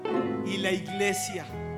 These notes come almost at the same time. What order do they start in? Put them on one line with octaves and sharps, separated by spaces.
A4 F#4 A3 F4 C4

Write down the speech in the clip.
Y la iglesia,